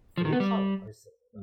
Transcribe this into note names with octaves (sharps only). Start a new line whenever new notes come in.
F3
D#3
B3
G3